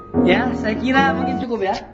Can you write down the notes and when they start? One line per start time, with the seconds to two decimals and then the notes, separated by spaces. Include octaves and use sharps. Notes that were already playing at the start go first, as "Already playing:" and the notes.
Already playing: D#6
0.14 E2 B2 A#3 C#4
0.94 F#2 E3 A#3 C#6
1.07 E5
1.21 F#5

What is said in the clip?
Ya, saya kira mungkin cukup ya.